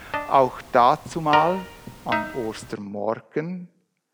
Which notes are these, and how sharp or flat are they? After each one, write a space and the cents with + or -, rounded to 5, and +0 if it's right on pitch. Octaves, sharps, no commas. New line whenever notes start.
D4 -5 D#5 +0 A5 +0
A#4 +0 D#5 -45 A#5 +0
D#4 +0 E5 +20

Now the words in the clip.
auch dazumal am Ostermorgen,